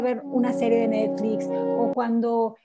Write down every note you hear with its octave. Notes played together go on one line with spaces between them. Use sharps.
D#3 F#3 C#4
A#4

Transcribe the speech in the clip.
ver una serie de Netflix o cuando